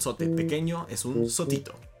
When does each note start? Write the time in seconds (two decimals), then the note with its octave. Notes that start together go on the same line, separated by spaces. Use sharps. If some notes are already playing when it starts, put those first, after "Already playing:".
0.20 E3
1.15 A#2
1.46 C#3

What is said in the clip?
sote pequeño es un sotito.